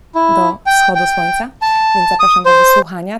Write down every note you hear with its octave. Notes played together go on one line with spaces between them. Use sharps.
E4
G5
G5
A5
D#6
C5